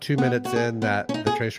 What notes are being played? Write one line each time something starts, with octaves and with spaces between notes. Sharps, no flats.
B3
F#4
G#4
B3
C#4
D#4
G#4